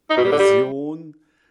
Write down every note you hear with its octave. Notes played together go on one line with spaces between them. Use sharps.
D#4
B2
G3
D3
G3